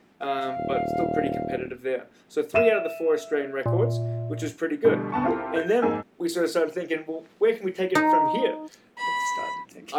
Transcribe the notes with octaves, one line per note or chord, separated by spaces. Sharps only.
F5
D#1
E5 D#7 E7
A#2
B2 D3 E3 G3 A3
D2 B3 A5 C#6
C4 E4 F4 G4 A4 A#4
G6
F2 G#2 A#3 G#5 E6
D#4
B5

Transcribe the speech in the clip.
um, but still pretty competitive there. So three out of the four Australian records, which was pretty good. And then we sort of started thinking, well, where can we take it from here? I started thinking.